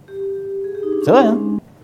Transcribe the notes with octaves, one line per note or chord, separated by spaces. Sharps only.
G4
G#4
G4
D#4
D4
C#4
C4
G#3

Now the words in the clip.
C'est vrai, hein?